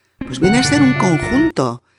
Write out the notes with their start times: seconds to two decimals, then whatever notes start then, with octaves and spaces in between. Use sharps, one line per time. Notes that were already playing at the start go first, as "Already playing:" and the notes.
0.21 C4
0.44 D3 F3 G#3 F#5 G5 A#5
0.64 G2 A#2 C#3 D4
0.95 F4 E5
1.22 E1 C2 A#2 A#5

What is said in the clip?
pues viene a ser un conjunto